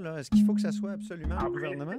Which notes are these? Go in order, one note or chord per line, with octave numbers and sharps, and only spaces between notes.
G#3
D2
F4